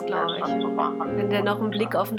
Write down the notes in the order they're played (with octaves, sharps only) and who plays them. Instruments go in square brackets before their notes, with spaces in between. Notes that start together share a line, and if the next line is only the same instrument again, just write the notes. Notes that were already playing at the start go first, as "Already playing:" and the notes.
Already playing: [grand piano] F3 G#3 C4 F5
C#3 G3 A#3 C#4 F5
A#2 G#3 C4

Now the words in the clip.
und glaub selbst was ich. Wenn du noch einen Blick auf den